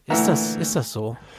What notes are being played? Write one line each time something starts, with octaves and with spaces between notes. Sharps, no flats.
D2 A#2 E3 E5 F#5 A#5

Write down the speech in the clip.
Ist das, ist das so?